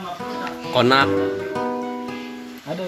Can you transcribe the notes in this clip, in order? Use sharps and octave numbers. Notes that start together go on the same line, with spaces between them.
B3
E4
E3
G2
F#4
D#4
B3
F#5
G#4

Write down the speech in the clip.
Konak. ada